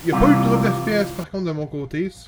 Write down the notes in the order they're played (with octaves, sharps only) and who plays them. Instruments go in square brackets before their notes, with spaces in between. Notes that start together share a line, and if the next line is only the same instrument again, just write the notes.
[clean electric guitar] C3 E3 G3 F4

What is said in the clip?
Il n'y a pas eu de drop d'FPS par contre de mon côté.